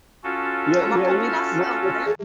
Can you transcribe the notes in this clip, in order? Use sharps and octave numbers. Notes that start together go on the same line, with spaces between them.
C#4 F4 F#4 A4